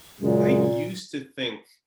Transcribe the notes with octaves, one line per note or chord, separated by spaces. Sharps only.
F#2 A#2 C#3 G#3